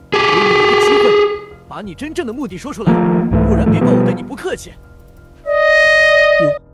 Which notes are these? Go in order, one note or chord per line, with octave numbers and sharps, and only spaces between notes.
G4 G#4
D#3 F3 A3 A#3
C2 G#2 E3 A3
G#2 D#3 F3 A3
B2 F3 G3 B3
D5 D#5